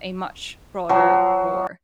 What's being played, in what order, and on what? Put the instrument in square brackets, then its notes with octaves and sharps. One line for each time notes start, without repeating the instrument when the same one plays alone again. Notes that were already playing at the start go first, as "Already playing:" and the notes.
[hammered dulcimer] F3 F#3